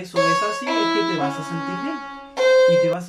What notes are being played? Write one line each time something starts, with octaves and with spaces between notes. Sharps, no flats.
C#5
E4
C#4
C5